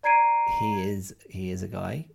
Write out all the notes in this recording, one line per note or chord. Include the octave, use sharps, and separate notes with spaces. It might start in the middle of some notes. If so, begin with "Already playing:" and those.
D5 A#5 G#6 C7 D7 D#7